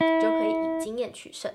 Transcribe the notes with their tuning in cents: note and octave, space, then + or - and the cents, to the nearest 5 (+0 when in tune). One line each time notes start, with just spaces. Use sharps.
E4 -25